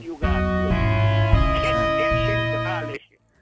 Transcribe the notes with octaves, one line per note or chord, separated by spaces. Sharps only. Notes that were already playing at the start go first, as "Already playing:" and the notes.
E2 F#3 F#4 D#5
A1 G#2 C#4 E4 F4
C#3 E4 D#5
A#2